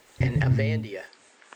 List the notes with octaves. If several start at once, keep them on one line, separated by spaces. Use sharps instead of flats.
C3
A#2
D3
C3
A2